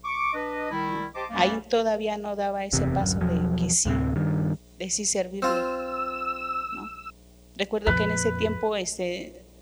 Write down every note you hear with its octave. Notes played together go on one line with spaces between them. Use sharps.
C#6 D6
D4 B4 D#5
D#3 G3 E4
G4 C5 D#5 A5 C6 D6
F#2 E3 G3 A3 A#3
F#1 E2 C3
D1 F#2
E1 E2 F3 F#3
D2 A2 C3 C4
G2 D#3
C4 F4 E6
F2 A#2 B4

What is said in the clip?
Ahí todavía no daba ese paso de que sí, de sí servirle. ¿No? Recuerdo que en ese tiempo este,